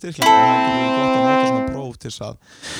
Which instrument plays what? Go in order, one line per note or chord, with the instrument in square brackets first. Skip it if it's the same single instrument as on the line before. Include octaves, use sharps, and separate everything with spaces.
[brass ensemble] C4 [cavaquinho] E4 A4